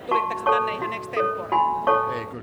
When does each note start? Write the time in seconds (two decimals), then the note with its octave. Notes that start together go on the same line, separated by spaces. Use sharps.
0.11 F#4 A5 C#6
0.46 A4 C#5 A5 C#6
0.82 F#4
1.17 A4 C#5
1.52 F#4 G#5 B5
1.87 A4 C#5 A5 C#6